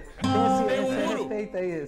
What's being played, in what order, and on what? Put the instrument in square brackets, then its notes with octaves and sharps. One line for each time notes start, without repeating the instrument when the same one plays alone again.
[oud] C4